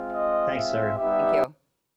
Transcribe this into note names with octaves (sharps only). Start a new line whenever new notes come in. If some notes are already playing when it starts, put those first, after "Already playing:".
Already playing: G#3 C4 F4
D#5
E5
G3 B3 D#4 G4 E5